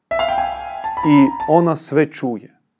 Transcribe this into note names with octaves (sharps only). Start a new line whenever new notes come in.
E5
F5
G5
G#5
A5
B5
A#5
A5